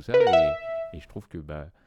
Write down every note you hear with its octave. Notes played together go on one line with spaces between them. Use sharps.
B4
A#4
F#5
E5